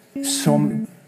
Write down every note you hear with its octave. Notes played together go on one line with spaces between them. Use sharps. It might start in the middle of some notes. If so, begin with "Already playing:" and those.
C#4
A3
G#3
A3